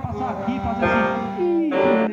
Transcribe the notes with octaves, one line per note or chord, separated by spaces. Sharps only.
G#3
F#3
G3
C3 F3 A#3
F#2 D3 F#3 G3 A#3 D4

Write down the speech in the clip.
passar aqui e fazer assim: Ih, mano,